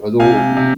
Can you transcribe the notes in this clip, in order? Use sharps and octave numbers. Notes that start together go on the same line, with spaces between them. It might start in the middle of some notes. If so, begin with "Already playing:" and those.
C3 F5 G#5
C3